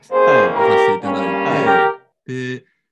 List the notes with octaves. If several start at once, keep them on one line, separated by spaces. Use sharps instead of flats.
F2 E3 A#3 C#4 G#4 C5
G4 A#4
G2 G3 A#3 C#4
G4 A#4